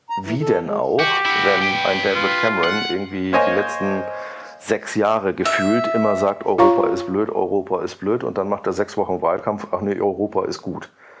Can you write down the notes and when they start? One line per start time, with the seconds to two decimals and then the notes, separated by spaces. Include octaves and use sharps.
0.10 A#5
0.23 E3
0.41 A4
0.65 G#3
0.99 F#4 G4
1.25 E4 F#4
1.62 B4 G5
2.15 F4
2.64 F#5
3.32 A#3 C5 C#5 D#5 G#5
5.45 E5
6.58 F4 C#5 F5 A#5 C#6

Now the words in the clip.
Wie denn auch, wenn ein David Cameron irgendwie die letzten sechs Jahre gefühlt immer sagt, Europa ist blöd, Europa ist blöd und dann macht er sechs Wochen Wahlkampf, ach nee, Europa ist gut.